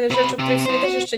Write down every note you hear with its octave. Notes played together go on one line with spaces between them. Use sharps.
C3 B5
C3
E4 C5
F#4